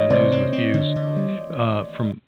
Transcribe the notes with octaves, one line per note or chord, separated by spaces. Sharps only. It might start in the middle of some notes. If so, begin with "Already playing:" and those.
Already playing: G#3 C#5 D#5
C3 C5 D5
C4
C4
D3
D3
G3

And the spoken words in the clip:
to News with Views uh, from